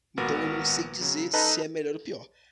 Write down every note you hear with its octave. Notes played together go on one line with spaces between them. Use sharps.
G#1 A#2 B3 F#4 A#4 A#6
C#3 F#3
D#4 A4 B4 D#5 A5 A#5